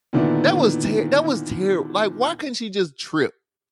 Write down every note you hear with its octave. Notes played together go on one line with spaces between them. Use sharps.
A#2 D3 D#3 B3 D4 E4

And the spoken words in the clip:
That was ter- That was terrible. Like, why couldn't she just trip?